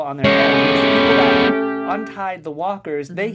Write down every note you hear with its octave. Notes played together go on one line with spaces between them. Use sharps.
G#3 A3 B3 C#4 G4 C#5